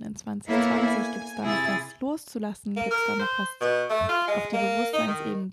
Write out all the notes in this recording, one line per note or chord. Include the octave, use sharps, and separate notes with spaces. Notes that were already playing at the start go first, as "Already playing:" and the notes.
A#3 B3 E4 A4 C#5 A#5
G#5
C3 E4 G#4 A6
A#3
A#4
C5
B2
A3
F4
G#3
A#3
D#4
D#3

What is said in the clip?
in 2020? Gibt es da noch was loszulassen? Gibt es da noch was auf die Bewusstseinsebene